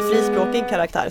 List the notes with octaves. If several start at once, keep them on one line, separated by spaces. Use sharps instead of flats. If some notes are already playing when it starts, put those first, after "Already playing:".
Already playing: G#3 D6
B3
B3
B3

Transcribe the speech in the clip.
frispråkig karaktär,